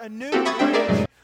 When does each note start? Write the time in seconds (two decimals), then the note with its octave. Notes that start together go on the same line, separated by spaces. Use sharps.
0.32 A#3 C4 F#4 G4 A4
0.45 E5 B5 C#6 D#6 G#6 A6
0.59 A3 C4 D4 E5 G5
0.73 G#4 A#4 D5 E5
0.88 F#2 A2 C3 F#3 G#3